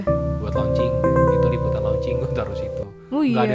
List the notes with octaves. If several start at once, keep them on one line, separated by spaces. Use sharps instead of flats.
D2 C3 E3 D5
D2 C3 E3 C5
C5
D2 C3 E3 C5
C5
B4